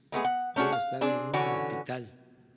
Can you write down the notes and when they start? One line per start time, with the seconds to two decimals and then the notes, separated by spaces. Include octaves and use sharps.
0.12 G#3 A3 B3 G#4
0.25 F#5
0.56 A3 C#4 D4 F#4 G#4
0.72 F5
1.01 C4 D4 G#4
1.33 D3 E3 C#4 F#4